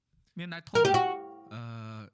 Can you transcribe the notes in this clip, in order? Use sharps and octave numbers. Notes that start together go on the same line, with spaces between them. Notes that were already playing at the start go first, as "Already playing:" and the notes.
A#4
G4
F#4